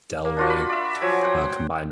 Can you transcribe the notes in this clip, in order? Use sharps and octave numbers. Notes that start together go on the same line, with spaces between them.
A#3
D4 F4 F#4
B5
D5 E5
F3 F#3 G#5
C5 F#5 G5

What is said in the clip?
Delray, uh, combined